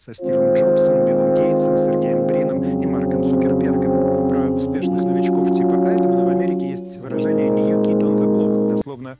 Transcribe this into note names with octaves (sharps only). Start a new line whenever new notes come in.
D#3 G#3 C4 F4 C5
F2 C#3 F#3 C4
F#3 C#4 F4
A#2 G#3 C4 D#4 A#4